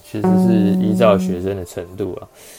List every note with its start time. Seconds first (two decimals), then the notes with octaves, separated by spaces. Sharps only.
0.24 F#3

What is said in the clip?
其实是依照学生的程度啊，